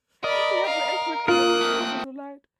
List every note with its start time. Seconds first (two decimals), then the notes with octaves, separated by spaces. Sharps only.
0.24 A#4 D5 D#5 B5
0.66 F5
1.28 A#3 F4 A#4 D#6 F#6
1.61 A3 C4